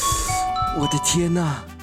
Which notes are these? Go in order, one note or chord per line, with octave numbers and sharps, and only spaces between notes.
C#6
F#5
E6
B5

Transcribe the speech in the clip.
我的天哪！